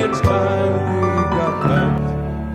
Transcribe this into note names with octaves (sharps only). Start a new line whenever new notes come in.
E6
C#3 D6
D2 D6
F#3
C#4
D3
F#2
G3 D6
F#2 D6
F#2 B5
G1 D6
C#3 E6
F#3 F#6